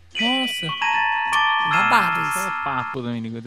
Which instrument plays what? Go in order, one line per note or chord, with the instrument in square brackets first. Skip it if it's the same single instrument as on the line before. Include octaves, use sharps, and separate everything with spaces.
[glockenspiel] B6 D7 D#7 F#7
C#6
A5 A#5 G#6 A#6 D#7 E7
A6
A5 C#6 D6 A6 D7 G7
E6 F6 G#6 C7 D#7 E7